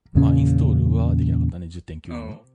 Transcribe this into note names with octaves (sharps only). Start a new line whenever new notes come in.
E2 A#2 C#3 C#4